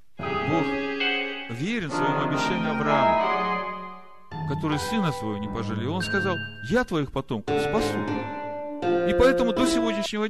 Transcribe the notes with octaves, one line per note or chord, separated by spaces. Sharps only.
C2 G4 G#4 D#6
C#4
C5 F#5
C3 D#3 F3 D4
D2 A3 A#4 G5 D#6
D#4 E4 G#4 E5 G#5 A#5
F#3 G#4 D5 D#5 F#5 C6
F#2 D#3 F#3 A5
E1 B4 G5
G#2 F#3 G3 D4
C#3 A3 G6 F7
D3
G#2
D4
F3
E4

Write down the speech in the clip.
Бог верен своему обещанию Аврааму, который сына своего не пожалел. Он сказал, я твоих потомков спасу. И поэтому до сегодняшнего